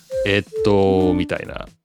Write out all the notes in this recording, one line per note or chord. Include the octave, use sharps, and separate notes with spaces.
C5
A4
C4
D4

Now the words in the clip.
え、っと、みたいな